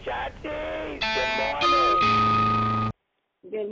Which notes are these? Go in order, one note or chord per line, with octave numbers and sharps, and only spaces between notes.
E5 A5
F4 D#6
A2 G#4